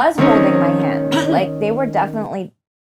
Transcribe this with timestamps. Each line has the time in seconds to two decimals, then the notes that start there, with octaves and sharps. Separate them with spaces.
0.18 D#3 C4 C#4 D#4 C#5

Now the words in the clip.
was holding my hand. like they were definitely